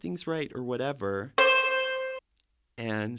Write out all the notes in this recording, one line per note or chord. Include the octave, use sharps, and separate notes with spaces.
C5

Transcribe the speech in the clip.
things right, or whatever, and